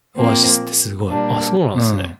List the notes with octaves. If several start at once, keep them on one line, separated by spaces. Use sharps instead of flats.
A#2 F3 A#3 C4
A#2 G3 A#3 D4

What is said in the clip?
オアシスってすごい。あ、そうなんですね。